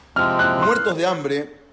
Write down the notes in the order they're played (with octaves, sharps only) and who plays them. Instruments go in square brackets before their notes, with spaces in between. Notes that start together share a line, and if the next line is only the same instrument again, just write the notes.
[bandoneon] C3 F3 G#3 C4 [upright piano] F6
[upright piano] F#6
C6